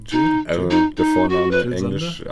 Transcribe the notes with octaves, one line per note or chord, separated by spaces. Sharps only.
D#4
D#4
D#4
F#4
B4